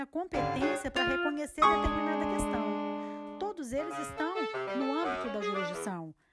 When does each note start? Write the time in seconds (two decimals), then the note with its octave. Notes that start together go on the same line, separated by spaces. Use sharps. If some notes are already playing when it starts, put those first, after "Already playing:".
0.34 G#1 D3 C#4 G4 D5 F5
0.60 G#2 D4 F#4 G#4 C#5 G5 F#6
0.96 F4
1.62 G#3 D4 G#4 C#6 D#6
3.77 C#3
3.91 C#3
4.17 A4
4.35 A4
4.53 C3
4.67 G3
4.80 A4
5.03 F#2
5.24 C#4
5.40 G#4
5.55 D4
5.72 E2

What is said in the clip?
a competência para reconhecer determinada questão. Todos eles estão no âmbito da jurisdição,